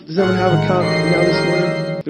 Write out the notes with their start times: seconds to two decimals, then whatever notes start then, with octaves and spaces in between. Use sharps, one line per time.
0.18 A1 A3 F4 G#4 F#5
0.50 D#3 G#3
0.82 A1 F#4 G4 D#5 C7
1.28 F#3 G#3 A#3
1.64 E6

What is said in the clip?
Does everyone have a cup now this morning? Did